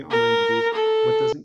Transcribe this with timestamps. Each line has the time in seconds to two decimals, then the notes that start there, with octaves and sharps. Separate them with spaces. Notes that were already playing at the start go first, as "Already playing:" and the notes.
0.11 A#4
0.74 A4